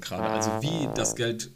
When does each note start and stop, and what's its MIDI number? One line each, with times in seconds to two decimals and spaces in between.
0.18 0.57 45
0.63 1.12 33